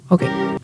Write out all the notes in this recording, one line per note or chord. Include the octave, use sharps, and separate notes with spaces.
E3 G3 C#4 G4 A#4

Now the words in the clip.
Ok,